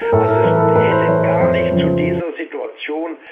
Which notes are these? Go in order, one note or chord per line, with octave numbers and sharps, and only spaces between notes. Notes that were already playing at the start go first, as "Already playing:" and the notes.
A#4
A2 A4
A#4
E3 B4
A4
A#4
A2 B4
C5
E3 C#5
C#5
F2 C5
C#3 F3